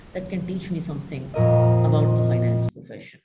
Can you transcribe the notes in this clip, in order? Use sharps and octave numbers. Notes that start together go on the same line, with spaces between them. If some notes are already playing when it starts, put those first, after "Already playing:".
F2 A#2 A#4 D#5